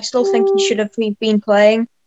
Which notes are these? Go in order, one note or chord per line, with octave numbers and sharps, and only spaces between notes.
G4